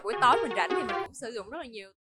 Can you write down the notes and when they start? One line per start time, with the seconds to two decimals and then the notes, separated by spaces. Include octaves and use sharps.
0.13 F#4 G#4
0.33 G#4 A#4
0.51 F#4
0.70 F#4 G#4
0.89 F4 G4